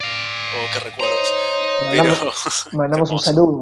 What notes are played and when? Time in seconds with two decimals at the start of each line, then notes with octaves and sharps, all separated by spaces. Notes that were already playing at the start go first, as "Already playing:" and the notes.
0.01 D5 F5
1.00 C5 C#5 D#5 A#5